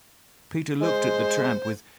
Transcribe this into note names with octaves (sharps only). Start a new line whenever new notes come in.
G#3 C5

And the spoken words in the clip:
Peter looked at the tramp with